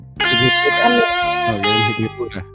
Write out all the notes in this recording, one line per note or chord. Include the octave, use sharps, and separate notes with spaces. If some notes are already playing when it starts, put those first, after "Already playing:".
G#4
F4
G#4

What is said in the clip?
hip hip nih, oh kirain hip